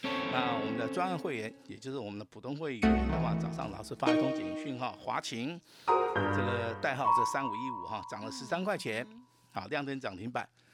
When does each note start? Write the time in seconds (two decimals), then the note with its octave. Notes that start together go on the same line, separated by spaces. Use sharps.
0.04 C4 C#4 A4 C#5
2.82 C2 A3 F#4 D#6 C#7 D#7
3.09 D#3 E3
4.06 D#4 A#4 D#5 G5 C#6
5.88 F#4 G#4 A#4 C5 A#5 D#6
6.15 G2 G6
7.05 A#5 B5 C#6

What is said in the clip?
那我们的专案会员，也就是我们的普通会员的话，早上老师发一通简讯哈，华勤这个代号这三五一五哈，涨了十三块钱，好，亮灯涨停板，